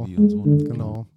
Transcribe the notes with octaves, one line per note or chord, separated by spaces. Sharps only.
G#3
D3